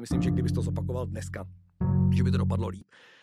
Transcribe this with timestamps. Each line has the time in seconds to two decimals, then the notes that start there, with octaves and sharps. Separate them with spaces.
0.11 F#1 F2 F3 D4
1.81 F#1 F#3